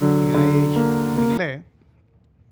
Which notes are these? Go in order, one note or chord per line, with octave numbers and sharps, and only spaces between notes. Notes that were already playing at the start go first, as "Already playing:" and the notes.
Already playing: D3 F#3
D3
A#3
A#3